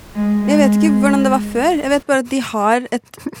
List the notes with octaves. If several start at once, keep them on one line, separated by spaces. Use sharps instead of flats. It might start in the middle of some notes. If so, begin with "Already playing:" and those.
G#3
G#3